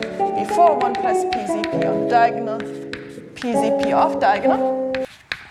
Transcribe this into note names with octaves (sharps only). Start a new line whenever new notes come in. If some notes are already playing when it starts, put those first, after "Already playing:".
Already playing: D3 F#3 A3
G4
G#4
G4
F#4
E4
C#3 E3 G#3
D3 G3 C#4
C4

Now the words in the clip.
before 1 plus PZP on the diagonal, PZP off diagonal.